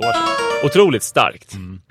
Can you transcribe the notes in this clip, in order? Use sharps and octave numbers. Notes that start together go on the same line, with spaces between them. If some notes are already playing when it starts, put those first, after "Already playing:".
F5
E4
C#5
A#4
D5